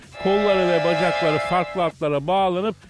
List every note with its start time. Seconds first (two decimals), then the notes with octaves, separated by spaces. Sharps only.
0.15 C5 D5 E5 F5 G#5 E6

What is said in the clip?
kolları ve bacakları farklı atlara bağlanıp